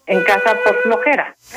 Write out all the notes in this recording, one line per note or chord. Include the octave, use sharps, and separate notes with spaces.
B4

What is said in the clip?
en casa por flojera.